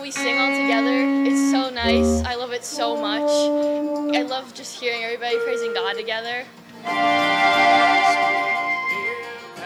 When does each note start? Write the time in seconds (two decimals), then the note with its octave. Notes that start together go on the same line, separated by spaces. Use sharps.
0.17 C#4
1.80 D#2
2.74 D4
3.84 D4
5.29 A#4
6.86 D4 G4 F5 C6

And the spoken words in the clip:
we sing all together. It's so nice. I love it so much. I love just hearing everybody praising God together.